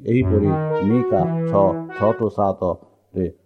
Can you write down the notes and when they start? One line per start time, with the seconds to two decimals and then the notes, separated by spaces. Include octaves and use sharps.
0.20 F#2
0.43 D#3
0.70 A#4
0.89 F#4
1.19 E3
1.89 F#4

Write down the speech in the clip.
ଏହିପରି ମିକା ଛଅ ଛଅ ଟୁ ସାତରେ